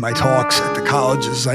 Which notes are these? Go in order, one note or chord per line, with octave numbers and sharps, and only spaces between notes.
D#3 D4
C#2 G#4
A#4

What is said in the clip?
my talks at the colleges. I